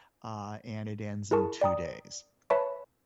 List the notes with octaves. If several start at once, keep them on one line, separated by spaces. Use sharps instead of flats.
E4 G#4 A#4 A5 C#6
D5 G5 A#5 D#6
B4 C#5 E5 A5 B5 C#6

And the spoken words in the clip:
uh, and it ends in two days